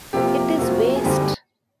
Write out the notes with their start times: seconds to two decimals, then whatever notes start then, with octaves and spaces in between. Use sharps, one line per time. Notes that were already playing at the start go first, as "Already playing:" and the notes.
0.13 C3 F3 A#3 G4
0.59 C3 F3 A#3 F#4
0.96 G#4
1.04 G2 D3 G3 C4 D#4 G4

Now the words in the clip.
it is waste